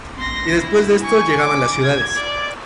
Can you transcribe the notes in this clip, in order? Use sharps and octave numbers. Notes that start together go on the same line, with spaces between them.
C6 A#6
E4
G#5 C#6
D6
G#6
D5